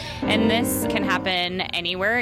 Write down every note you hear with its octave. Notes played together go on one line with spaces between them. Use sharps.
G2 D#3 C4
C4
A#3
C4
A#3 D4
C4